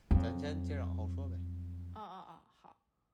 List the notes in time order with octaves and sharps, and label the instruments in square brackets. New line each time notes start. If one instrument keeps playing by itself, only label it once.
[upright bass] F2 F#3